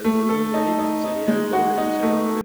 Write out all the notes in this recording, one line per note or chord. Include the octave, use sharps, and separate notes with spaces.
A3
A4
D#4
D#4
D#4
G#3
F#4
D#4
A3